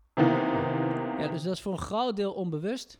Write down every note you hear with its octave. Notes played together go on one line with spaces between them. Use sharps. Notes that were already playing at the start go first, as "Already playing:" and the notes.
C3 D#3 E3 A#3 B3 D#4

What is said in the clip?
Ja, dus dat is voor een groot deel onbewust.